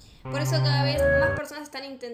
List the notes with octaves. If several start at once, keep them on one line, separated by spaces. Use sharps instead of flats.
C3
D#2 C#5
G2